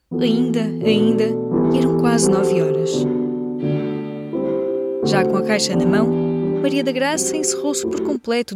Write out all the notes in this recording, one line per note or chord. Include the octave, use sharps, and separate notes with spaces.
E3 B3 F#4 A4
B2 A3 D4 A4
E3 G3 B3 E4 A4
G3 C4 F#4 A4
D3 F#3 B3 D4
D3 A3 D4 F#4
G3 C4 E4
D3 A3 C4 F#4
E3 B3 D4 G4
G3 D4 G4
G3 C4 F#4
F#3 A3 E4 G4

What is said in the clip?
Ainda, ainda, e eram quase nove horas. Já com a caixa na mão, Maria da Graça encerrou-se por completo